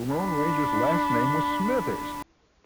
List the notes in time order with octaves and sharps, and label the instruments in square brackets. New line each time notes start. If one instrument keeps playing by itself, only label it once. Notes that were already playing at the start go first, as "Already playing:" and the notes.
[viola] D4 B5